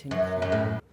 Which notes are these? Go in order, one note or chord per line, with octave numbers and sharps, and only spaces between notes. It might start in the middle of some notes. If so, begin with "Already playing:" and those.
F#2
F#2
A2